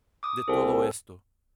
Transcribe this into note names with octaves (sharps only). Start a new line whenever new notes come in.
D6 D#6
C2 G#4 A4